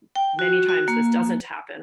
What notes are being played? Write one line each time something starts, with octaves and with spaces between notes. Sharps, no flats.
G5
F#4
F#4
A#3